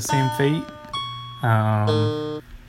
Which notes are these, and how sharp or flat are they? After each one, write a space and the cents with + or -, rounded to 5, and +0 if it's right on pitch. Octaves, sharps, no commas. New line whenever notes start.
D4 +35
C#6 +5
D#3 -45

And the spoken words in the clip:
same fate. Um,